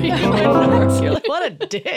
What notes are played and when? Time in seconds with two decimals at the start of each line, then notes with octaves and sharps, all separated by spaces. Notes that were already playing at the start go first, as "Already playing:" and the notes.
Already playing: C#2 C3 E3
0.23 G3 A#3
0.34 G#3
0.45 A#3 C#4
0.55 C4 E4
0.65 G2 E3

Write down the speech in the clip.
You're, a narc. You're like, what a dick.